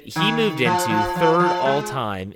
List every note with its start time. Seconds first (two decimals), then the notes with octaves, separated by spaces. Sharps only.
0.16 D#3
0.65 F3
0.90 F3
1.16 F3
1.40 F3
1.65 G#3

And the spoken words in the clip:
he moved into third all time